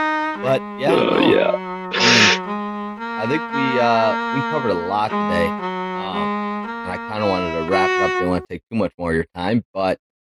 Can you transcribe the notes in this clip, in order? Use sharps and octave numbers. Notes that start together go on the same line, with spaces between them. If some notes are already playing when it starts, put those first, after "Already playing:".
Already playing: D#4
G#3
F#3
F#3
G#3
A#3
A#3
G#3
F#3
G#3
A#3
E4
F#4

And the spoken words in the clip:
but yeah, Uh, no, yeah. I mean, I think we uh we covered a lot today, um, and I kind of wanted to wrap it up. Didn't want to take too much more of your time, but